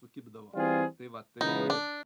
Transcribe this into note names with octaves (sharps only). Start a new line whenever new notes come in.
E3 G3 C4 F4 G#4
C#3 E3 G#3 B3 D#4
D4